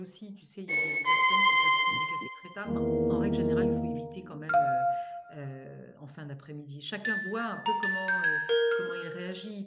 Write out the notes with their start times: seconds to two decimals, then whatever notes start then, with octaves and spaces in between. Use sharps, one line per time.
0.70 C#7
1.07 C6
2.66 E2 D#3 A#3
4.49 F5 F6
7.05 A6
7.66 A#5
7.83 A6
8.08 G6
8.24 G#6
8.49 A#4
8.71 F6